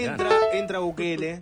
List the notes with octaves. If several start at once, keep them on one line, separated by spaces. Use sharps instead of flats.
F#4
A4
E5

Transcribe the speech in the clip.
Entra, entra Bukele.